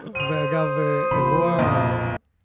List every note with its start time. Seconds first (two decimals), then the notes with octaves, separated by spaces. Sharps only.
0.15 C5 D#6 D#7 F7
1.11 C#3 F3 A#3 B5
1.58 B1 F2 A#2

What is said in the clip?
ואגב, אה, אירוע